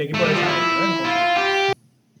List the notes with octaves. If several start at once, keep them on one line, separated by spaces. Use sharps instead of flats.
A3
G3
F3
E4
F4
G4